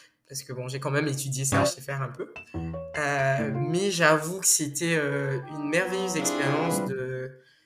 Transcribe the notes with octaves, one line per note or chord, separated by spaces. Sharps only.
G#2 C#3 G3
E7
E2
C#5
C7
D7
A2
F4
A4 B4
D#4 G4
F#3 B3
G3 C4 D4 E4 F4 G#4
B4